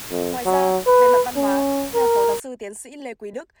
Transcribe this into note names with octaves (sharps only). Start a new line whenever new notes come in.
F2
F#3
B4
C#4
A#4